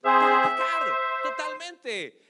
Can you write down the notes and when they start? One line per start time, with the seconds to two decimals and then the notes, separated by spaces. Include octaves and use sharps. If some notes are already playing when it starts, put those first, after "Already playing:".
0.05 C4 G#4 C5 E5
0.58 C5